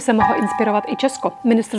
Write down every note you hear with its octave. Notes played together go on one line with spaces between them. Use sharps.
G5 G#5 B5 D6 G#6 A#6